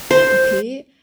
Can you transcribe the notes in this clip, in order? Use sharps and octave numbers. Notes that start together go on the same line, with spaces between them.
C5